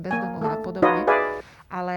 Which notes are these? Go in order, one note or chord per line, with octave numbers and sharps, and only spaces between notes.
A#3 G#5
A3 A4
D#4 F4 F#4 B4 C#5 D#5
G#4 B4 D5 E5 F5 G#5